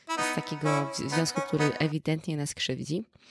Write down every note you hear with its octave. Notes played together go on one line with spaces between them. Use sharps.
E4
B3 D#4
C#4 E4
B3 D#4
C#4
B3 D#4